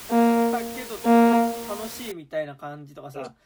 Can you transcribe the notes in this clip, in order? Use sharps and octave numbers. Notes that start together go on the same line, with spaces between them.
A#3
A#3